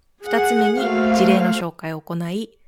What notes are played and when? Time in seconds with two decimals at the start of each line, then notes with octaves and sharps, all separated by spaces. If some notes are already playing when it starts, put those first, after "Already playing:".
0.23 G#4 F#5
0.79 A3 A#3 F#4 C5 F5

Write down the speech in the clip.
二つ目に、事例の紹介を行い、